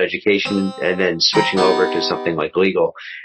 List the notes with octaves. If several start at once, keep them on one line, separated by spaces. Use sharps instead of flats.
C4
C4 G5 A#5 B5
B3 D#4 G4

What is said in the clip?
education and then switching over to something like legal.